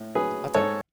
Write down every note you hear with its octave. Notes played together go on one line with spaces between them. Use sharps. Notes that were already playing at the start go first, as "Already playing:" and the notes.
Already playing: A2
F#3 G#4 B4
G#2 A4 C#5